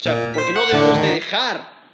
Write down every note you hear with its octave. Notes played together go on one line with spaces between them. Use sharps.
A#2
C5 B6
F#5
A2 D3 D4
D#3